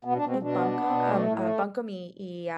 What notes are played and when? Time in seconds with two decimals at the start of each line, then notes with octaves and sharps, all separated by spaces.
0.05 B2 B3
0.16 D4
0.21 B2
0.29 C4
0.38 B2 D4
0.54 B3
0.71 B3
0.88 B2
1.05 A3
1.22 A2
1.38 A3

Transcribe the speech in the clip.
y Buncombe, um, y,